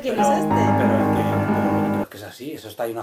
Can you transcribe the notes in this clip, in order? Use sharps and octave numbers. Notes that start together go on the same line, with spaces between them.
G#3 G#5
D#3
G#1 A#5
G2
G#3
D#3
G#1
G2
G#3
D#3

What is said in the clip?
quién pero- es este. Pero el que, pero bueno, pero es que es así, eso está ahí en una